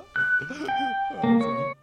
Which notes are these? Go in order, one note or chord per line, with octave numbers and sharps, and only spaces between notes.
F#6
G5
A#3
C#5